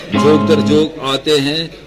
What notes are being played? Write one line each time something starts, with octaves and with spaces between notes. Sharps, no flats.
G#2 A3 C4 C#4 G#4 C6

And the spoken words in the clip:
جوگ در جوگ آتے ہیں